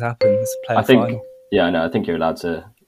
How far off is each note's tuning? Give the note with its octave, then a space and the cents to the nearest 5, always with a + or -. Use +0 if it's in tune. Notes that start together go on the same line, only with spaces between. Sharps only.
C5 -5
C5 -15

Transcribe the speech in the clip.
happen. It's a playoff I think, final. Yeah, no, I think you're allowed to.